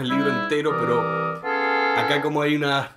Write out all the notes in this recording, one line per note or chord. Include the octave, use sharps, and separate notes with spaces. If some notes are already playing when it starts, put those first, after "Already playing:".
G#2 G3 E4
C2 E3 A#4 D5 D#6
B3 C#4 F4 G#4 A4